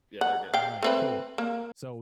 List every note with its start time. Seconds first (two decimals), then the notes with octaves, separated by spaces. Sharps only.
0.21 F#5
0.54 F5 G5
0.83 A3 C4 B4
1.38 A#3